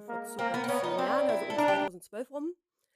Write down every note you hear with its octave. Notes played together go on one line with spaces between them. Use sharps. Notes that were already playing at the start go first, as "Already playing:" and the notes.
Already playing: G#3
A#3
A#3 C4
B3
C4
B3 C#4
D#4
C4 D4
E4
A4
D4 A#4
G4